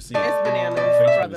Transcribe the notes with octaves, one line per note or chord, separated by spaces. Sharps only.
A3 D5
B2
B2 D5
E5